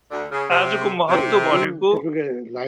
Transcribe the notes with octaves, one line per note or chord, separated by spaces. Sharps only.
D2 D3
C#3
C3
C3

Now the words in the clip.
आजको महत्व भनेको